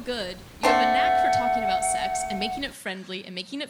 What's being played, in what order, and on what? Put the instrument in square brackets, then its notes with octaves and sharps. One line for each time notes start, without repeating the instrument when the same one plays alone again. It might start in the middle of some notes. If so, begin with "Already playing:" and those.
[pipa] A3 C4 D4 [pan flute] F#5